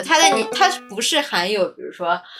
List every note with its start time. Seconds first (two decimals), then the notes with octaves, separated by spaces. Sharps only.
0.22 G4
0.32 A3
0.42 A4
0.52 B3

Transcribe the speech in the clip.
嗯它的你它不是含有比如说